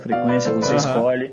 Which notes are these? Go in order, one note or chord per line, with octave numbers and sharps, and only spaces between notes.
B2 D5 F5
B4 D5
A2 E3 A4 C5
B4 D5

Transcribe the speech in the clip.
frequência, você Aham. escolhe,